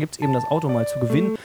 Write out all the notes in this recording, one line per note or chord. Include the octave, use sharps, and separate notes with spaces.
A5
D5
A3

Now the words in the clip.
gibt es eben das Auto mal zu gewinnen.